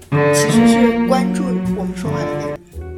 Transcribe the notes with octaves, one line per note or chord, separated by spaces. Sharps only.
D3
A#3
F#3
D3